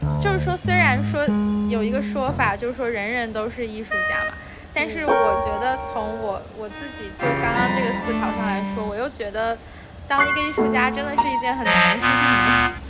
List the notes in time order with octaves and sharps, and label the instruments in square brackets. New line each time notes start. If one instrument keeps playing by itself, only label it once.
[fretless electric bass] D2
G#2
G#3
F1
[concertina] D#5
[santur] A#4 C#5 G5
[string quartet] D#4
C#3 E3 F4 G4
F2 G3 A#5 B5 A6
A3 D4 A4
G3
[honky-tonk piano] C#6 F#6 C7
D2 A3
A#5
[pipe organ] F3 F#3 D#5
A#2 B3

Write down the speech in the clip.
就是说，虽然说有一个说法，就是说人人都是艺术家嘛。但是我觉得从我我自己就刚刚这个思考上来说，我又觉得当一个艺术家真的是一件很难的事情呢。